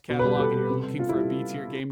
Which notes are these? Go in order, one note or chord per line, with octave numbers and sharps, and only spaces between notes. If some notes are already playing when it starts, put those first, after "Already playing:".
B2
B4
G3
G4
B2 A4
G3
C3
G3
C3 F4
E4
G3